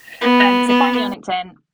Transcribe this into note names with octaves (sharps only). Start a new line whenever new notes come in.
B3
B3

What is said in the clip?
Um, so find me on LinkedIn.